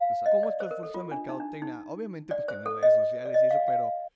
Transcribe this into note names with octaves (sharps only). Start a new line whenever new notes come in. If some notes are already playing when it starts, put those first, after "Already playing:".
Already playing: F5
D#5
D5
C5
A#4
A4
F4
D4
D#4
D4
D#4
D5
C5
A4
D#5
D5
D#5
F5
F5